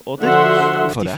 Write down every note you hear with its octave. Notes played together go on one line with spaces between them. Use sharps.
D3 F3 F#4 E5 F#5 C6